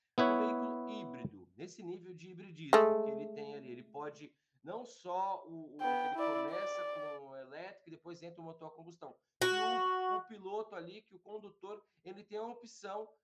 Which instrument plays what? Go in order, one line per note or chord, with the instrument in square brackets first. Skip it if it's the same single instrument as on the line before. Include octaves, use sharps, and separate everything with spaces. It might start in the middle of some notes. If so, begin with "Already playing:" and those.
[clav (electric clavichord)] B3 E4 B4 C#5
[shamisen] G#3 A3
[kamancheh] B3 G5
E4 D5
D5
[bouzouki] F#4